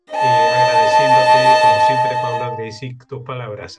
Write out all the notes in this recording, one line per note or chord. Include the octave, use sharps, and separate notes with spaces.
D#5 A5